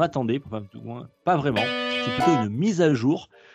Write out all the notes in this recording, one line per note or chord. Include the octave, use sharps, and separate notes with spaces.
B3 D5
B3 E4 F#5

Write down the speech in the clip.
attendait, pas vraiment. C'est plutôt une mise à jour,